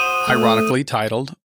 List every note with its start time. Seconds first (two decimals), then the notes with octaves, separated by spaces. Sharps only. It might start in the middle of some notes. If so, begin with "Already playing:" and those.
Already playing: F#4 C5 D#6 D#7
0.27 A3